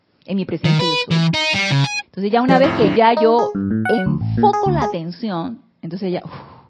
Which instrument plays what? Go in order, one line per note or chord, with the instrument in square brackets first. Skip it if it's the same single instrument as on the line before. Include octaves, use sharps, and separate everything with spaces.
[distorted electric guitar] D#3
B4
E3
D#4
G3
C#3
G#5
[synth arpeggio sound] F3 G3 [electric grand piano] C5 D5
[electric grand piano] C2 F2 A2
[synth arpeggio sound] E3 D4
[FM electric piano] D#4
G#4
G2
A2
F#5
D2
A1
A#2
G#4
D2
G#4